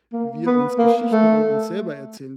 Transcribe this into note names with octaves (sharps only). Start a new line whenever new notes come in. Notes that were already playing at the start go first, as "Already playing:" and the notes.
A#3
B3
A#3
A3